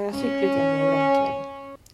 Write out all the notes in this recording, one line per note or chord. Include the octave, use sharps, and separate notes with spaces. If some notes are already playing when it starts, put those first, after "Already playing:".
C#4